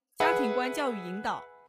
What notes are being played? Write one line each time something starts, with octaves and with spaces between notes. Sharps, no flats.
G#4 B4 E5 F#5